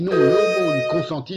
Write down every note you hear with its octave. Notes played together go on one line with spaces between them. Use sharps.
F#4 A4 B4 D#5